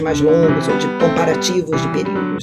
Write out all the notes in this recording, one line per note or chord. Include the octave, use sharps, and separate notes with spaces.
D3
D3
F#3
C3 E3
G3 B3
A3 C4
G3 B3
E3 G3
F#3
G3
D3 F#3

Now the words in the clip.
mais longos ou de comparativos de períodos.